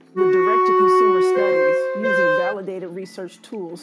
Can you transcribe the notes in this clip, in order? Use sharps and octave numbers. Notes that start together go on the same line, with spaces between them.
F#4
C5
C5